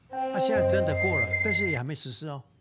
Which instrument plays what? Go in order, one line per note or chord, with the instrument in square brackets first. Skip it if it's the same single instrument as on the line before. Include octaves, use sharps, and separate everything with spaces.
[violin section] C4 [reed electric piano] G5
[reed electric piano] F#2 D#5
[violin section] C7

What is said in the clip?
啊，现在真的过了，但是也还没实施哦。